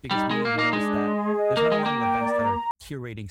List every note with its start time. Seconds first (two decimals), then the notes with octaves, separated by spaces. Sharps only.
0.11 G3 D#4
0.31 G#3 A#4
0.45 A#3
0.53 D#4
0.59 A#3
0.73 G#3 D4
0.94 D#5
1.15 G#4
1.36 D#5
1.56 A#3 A#4
1.72 G#3
1.78 G5
1.86 A#3
1.98 G5
2.20 D5
2.41 A#5